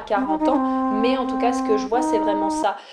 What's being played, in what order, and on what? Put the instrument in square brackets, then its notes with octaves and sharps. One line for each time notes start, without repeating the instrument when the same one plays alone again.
[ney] C4
D#4
D#4
D#4
C4
C4
D#4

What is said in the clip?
40 ans, mais en tout cas, ce que je vois, c'est vraiment ça.